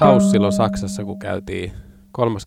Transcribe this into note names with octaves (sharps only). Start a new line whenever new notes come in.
G3 D#5